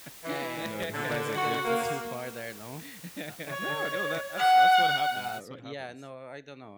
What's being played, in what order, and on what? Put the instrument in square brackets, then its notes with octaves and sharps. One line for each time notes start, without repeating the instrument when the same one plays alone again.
[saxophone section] E3
D3
F#4
A#3
[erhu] C#5
F#5